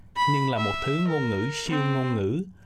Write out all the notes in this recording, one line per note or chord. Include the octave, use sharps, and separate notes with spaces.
B5
E5
A#4
C4